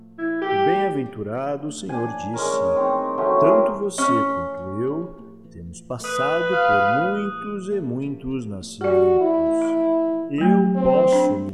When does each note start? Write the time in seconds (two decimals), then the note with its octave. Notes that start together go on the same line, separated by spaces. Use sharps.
0.18 E4
0.41 G4
1.89 D4 G#5
2.34 G#3 C#4 A#4
2.76 C4 D#4 C#5 D#6
3.18 F#3 A3 C4 C#4
3.42 E4 G#4 A#4
3.98 C#4
6.04 B4 D#6 F#6 D#7
6.53 F5
8.81 F#4 G4 D5
9.20 E4
9.62 E5
10.38 F#3 A3
10.75 C4
11.13 D4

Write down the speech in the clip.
O bem-aventurado Senhor disse: Tanto você quanto eu temos passado por muitos e muitos nascimentos. Eu posso me